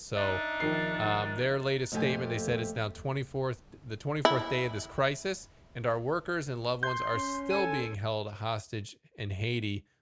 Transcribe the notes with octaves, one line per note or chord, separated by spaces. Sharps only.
D4 D#4 E5
A#1 D#3 C7
F2 A#2 A3 F#4 G4 G#5
E4
C6 G6
C#4
A4 G#5 D#7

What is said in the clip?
So, um, their latest statement, they said it's now 24th, the 24th day of this crisis, and our workers and loved ones are still being held hostage in Haiti.